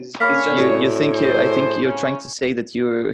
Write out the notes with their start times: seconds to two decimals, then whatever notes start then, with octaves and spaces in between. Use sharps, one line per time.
0.20 D3 A#3 G#4 C#5 B5 F6 B6
0.57 A2 F#4 D5
1.14 G#4 A4 C5
1.83 C#3 C#4